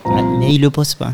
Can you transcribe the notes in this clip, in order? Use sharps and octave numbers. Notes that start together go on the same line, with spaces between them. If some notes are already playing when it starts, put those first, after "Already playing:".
C2 A#2 F3 A#5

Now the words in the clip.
Ouais, mais ils ne le posent pas.